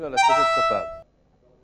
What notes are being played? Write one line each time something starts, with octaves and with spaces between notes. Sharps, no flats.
G5
A#5
E5